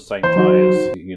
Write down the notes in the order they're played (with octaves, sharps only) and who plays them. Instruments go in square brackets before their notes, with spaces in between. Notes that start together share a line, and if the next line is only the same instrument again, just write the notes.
[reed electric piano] E3 [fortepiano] C5
[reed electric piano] F#3 D#4 F#4